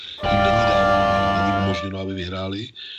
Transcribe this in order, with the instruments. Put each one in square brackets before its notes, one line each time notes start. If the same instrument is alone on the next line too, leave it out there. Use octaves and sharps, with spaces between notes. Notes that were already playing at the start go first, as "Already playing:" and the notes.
[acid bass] D1 [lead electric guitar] G2 G5 [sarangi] D5 [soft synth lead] F5